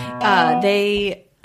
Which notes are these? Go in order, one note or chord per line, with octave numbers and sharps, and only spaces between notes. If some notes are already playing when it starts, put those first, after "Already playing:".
Already playing: B2
B3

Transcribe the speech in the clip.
uh, they,